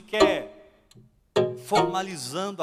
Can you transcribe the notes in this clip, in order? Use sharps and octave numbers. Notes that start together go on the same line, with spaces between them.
D#4 E4 F#4 G4 D5 D#5
B2 G#3
F4 F#4 A#4 D#5 F5 F#5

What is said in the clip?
quer formalizando